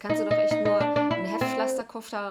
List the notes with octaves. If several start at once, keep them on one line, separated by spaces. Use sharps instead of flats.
D#4
D#4
D#4
D#4
D4
D4
E4
C4